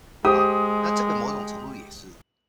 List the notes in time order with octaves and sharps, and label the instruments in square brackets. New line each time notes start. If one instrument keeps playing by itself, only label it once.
[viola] G#3 [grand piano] G4 C5 [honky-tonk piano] D#6